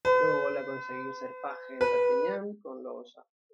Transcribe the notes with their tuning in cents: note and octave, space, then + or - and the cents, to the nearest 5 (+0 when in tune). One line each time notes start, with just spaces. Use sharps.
B4 +45
B4 -15